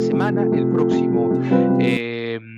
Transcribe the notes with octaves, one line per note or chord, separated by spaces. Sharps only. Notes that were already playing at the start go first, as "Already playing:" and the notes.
Already playing: C3 F3 A3
C3
F3 A3
C3
F3 A3
C3
F3 A3
C3
G3 C4 F4 B4
C3